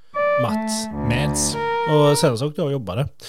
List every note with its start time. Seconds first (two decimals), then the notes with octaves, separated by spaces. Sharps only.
0.15 D5
0.51 A3
0.95 D2
1.55 A#4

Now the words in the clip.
Mats. Mads. Och sen så åkte jag och jobbade.